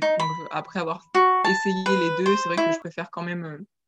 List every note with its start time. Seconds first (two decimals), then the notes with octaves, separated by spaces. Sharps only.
0.02 D#4
0.20 B5
1.15 F#4
1.44 A5
1.86 B4
2.26 C5
2.57 E4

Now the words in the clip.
donc, après avoir essayé les deux, c'est vrai que je préfère quand même,